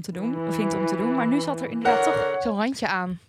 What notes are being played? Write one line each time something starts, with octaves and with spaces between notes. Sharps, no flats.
E3
D3 A#4 C#5 F#5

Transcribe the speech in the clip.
te doen, vind om te doen. Maar nu zat er inderdaad toch, Zo'n randje aan.